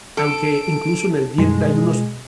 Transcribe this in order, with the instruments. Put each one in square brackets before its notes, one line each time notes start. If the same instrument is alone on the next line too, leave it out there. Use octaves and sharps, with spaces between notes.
[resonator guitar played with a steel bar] A4 [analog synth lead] D7
[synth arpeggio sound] F#2 G3 [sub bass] B2 [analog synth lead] G#3